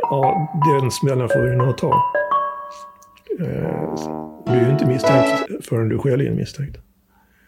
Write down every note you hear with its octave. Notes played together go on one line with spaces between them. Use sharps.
A#5
G5
B5
C#5
C6
B5
D5
C#6
D#2
A3 A#3 E4 F#4
C#4 D4 A4 B4 E5